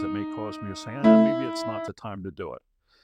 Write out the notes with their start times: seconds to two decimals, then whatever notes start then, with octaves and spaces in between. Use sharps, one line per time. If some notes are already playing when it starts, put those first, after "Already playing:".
Already playing: D#4
1.04 A3 E4